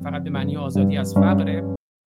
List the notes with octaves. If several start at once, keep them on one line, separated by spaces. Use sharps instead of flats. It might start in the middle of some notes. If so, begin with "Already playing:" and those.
Already playing: G2 F3 C4
G2
G2
G2 C#4